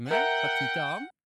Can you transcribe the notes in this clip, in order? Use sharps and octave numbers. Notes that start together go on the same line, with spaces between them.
A#4 E5 F#5 G5